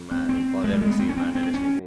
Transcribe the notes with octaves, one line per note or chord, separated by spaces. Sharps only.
C4
C4
G#3
G3
G#3
B3
C4
C#4
C4
C4
C#4